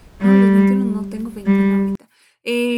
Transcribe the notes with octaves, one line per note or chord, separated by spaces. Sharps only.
G3
G3